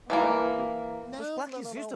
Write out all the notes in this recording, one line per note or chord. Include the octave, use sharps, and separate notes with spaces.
E3 G3 A#3